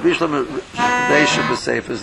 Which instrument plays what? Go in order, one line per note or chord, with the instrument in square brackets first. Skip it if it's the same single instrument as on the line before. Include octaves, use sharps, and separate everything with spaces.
[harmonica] B3
[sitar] G3 F#4
A#2 D#3 B3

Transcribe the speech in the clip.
Bishlam is